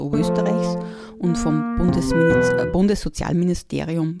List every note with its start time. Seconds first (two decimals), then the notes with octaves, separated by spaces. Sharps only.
0.13 F3 A3
1.16 A#3
1.88 C3
2.10 B4
2.30 E2 B2 F#3